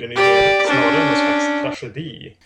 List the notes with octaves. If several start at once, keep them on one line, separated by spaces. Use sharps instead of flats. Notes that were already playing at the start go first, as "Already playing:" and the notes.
G4 D5
C#4 D4